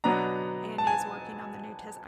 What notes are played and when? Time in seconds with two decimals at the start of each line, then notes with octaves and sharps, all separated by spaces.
0.04 B2 F#3 B3 D4 A#5
0.78 A5
0.87 G#5